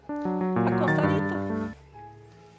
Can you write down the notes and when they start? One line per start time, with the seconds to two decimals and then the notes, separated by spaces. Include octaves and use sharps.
0.09 D4
0.25 F#3
0.41 F#3
0.56 A#2
0.72 F#3
0.88 D#3 A6
1.03 G2
1.19 G2
1.35 G2
1.50 A3